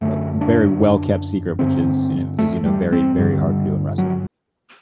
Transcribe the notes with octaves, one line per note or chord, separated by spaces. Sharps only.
F#2 D3 A3
D4
G2 D3 C4
A3
G3
C4
G2 D3 G3
F#3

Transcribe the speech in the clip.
very well kept secret which is you know as you know very very hard to do in wrestling